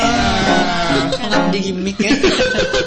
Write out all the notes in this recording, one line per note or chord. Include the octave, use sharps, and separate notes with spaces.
C#3 F5
F3 G#3 C#4 F4
C#3
F3 G#3 C#4 F4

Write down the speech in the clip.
Ah, pengabdi gimmick ya